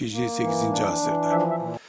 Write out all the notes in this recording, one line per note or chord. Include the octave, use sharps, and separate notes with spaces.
A#3
E3
D4
E3
F3 E5
E5
A#2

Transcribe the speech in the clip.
Hicri 8. asırda.